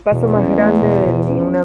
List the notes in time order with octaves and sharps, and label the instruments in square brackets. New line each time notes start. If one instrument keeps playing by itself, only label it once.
[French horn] E2 [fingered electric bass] B2
[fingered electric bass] C#4
A3
B2
B2
C#4